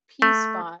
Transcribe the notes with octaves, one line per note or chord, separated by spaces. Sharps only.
A3